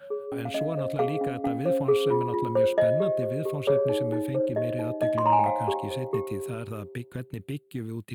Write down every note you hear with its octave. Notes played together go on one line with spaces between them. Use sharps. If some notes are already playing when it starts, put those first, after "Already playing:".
Already playing: C#5
G#4
C#4
F5
C#4 D#5
C5
G#4 F5
C#4
C#4 F5
C5
G#4
F4
F4
C5
C5 D#5
G4
C5
G4
G#4 C#5
D#4
D#4
C5
G4 D#5
D#4
D#4 D#5
C6
C#5 A#5
G#5
G5
C5 F5
G4
C5
G4